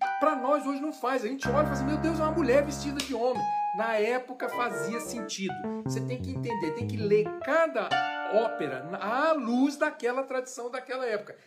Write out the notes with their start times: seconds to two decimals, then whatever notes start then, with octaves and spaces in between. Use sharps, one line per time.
0.01 G5 B5 D#6 F#6
1.43 C#2 G6
3.35 G#5
4.40 A3 A#3 F#4 D#5 F5
4.52 A#2 D3 G#3 C#4 G5 B5
4.69 G3 A3 E4 F4 A#4
4.93 D#4 D5 D6
5.04 C#2 F#3
5.16 D4 E4 A4
5.49 F#5
5.64 A3
5.86 C3
6.20 F#2
6.35 C3
6.50 A#5
6.63 A#4
6.81 G#2
7.01 E3
7.26 F4
7.41 E5
7.91 D4 D5 F5 F#5